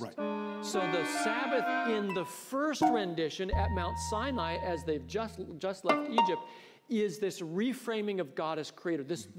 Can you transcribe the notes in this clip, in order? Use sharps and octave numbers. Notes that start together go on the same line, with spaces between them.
G#3 D4
D4 D#4 F#4
F5
C4 D#4
B5 E7
D#4 F5 F#5
E2 A#5
D4
A#5